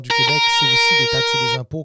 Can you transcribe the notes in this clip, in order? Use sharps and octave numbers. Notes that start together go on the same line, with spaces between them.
A#4
A#4